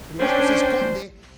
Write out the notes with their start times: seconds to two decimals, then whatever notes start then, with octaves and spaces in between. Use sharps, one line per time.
0.20 C#4 D4 C5 G5